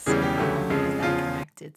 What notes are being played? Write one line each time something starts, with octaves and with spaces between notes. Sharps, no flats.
E2 C#3 E3 G3 G#4
G4
D2 C#3 F#3 A3
F2 C#3 F3 G#3
E2 C#3 F3 F4